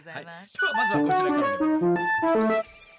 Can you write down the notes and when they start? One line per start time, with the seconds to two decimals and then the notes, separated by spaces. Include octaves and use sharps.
0.59 F#6
0.74 A5
0.94 D3
1.09 F#4
1.29 D4
1.42 C#5
1.60 D#4
1.81 F3
1.96 A5
2.22 E4
2.35 A3
2.50 E5